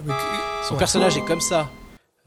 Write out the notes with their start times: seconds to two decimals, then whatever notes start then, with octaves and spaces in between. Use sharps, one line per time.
0.09 G#4 E5 D6
0.96 G#3 B3 G4 C6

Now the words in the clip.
Mais, Son ouais. personnage est comme ça,